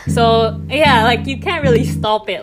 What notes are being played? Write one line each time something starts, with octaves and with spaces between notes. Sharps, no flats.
F2 D#3 G#3 C#4
F2 D#3 G#3 C#4
F2 D#3 G#3 C#4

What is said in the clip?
so yeah like you can't really stop it.